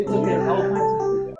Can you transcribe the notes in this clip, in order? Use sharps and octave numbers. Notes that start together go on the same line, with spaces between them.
C3 G3 C4 E4 A4
A4
G4
G4
A4
G4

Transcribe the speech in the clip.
It's okay. I'll find some food.